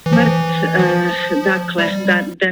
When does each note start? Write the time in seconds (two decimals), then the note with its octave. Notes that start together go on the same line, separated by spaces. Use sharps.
0.06 E3
0.13 F3
0.21 E3
0.79 F3
1.78 G3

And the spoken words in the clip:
smrt, uh, dakle, da, da